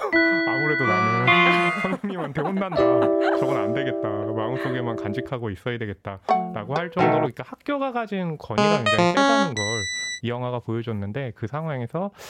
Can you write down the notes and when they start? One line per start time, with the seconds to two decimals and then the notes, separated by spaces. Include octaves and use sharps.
0.13 E4 F#6 B6
0.84 F#3 D6
1.27 F3 F4 F5 C#6 D#6 C7
2.76 E4 G4 D5 E5
6.29 A3 F#5
6.76 B4
6.99 B2 D#3 A3
8.58 G#3
8.86 D#5
8.98 F3
9.17 C#4
9.57 B6